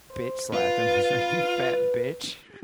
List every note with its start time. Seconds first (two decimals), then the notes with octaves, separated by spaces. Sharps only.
0.10 C5
0.53 F4 B4